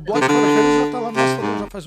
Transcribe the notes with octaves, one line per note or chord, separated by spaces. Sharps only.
D3
C3
D3
C3
G#2